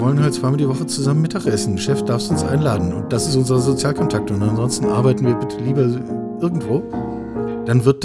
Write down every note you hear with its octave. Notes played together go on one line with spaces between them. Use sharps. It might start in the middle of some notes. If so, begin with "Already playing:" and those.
Already playing: A#2 F3 C4
A#2 F3 C4
A#2 F3 C4
A#2 F3 C4
G#2 F3 G#3 F4 G#4
G#2 F3 G#3 F4 G#4
F1 F2 D#3 A#3
F1 F2 D#3 A#3
F2 C3 G#3 F4 G#4
F2 C3 G#3 F4 G#4
C2 A#2 G#3 D#4 G#4
C2 A#2 G#3 D#4 G#4
G#2 G#3 D#4 G#4
G#2 G#3 D#4 G#4
A#2 G#3 F4
A#2 G#3 F4
C2 A#2 A#3
C2 A#2 A#3
A#2 A#3 G#4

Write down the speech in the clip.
wollen halt zweimal die Woche zusammen Mittag essen, Chef, darfst uns einladen und das ist unser Sozialkontakt und ansonsten arbeiten wir bitte lieber irgendwo, dann wird